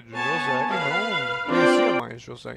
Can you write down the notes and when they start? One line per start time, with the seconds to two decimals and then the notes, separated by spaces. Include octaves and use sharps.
0.12 B3 C#5 G#5 A5
0.71 B4 F5
1.49 C4 D4 F4 C5 D5 G5